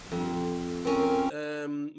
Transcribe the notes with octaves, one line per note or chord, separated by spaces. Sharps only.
F2
C4 C#4 A#4